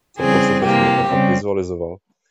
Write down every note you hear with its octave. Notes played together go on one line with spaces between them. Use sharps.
C#3 E3 G3 C4 G#4
C3 E3 A#3 G4
C#3 G3 C4